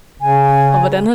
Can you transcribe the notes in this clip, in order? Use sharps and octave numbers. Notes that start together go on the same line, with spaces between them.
C#3 G#5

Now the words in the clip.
Og hvordan har